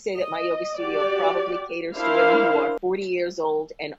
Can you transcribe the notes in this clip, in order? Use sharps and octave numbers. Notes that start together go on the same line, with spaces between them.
D#5
F#4 G4 D5
D4 E4 A#4 C5 F5